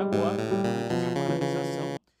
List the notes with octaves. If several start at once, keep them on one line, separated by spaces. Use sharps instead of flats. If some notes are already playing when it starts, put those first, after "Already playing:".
Already playing: G3 G#3
G#2 G3
A2
G3
A#2
B2 F3
C#3
E3
C#3